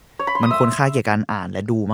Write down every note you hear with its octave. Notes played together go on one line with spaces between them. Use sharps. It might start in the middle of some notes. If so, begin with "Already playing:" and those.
C#5
B5
C6
D#6
E5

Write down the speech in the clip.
มันควรค่าแก่การอ่านและดู